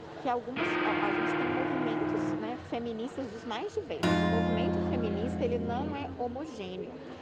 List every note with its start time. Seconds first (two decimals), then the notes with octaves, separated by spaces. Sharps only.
0.58 D#3 F3
4.03 F2 G#2 F4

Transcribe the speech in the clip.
que algumas a, a, gente tem movimentos né, feministas dos mais diversos. O movimento feminista ele não é homogêneo,